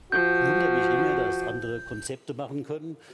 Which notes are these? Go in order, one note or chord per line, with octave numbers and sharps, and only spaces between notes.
F3 F#4 G6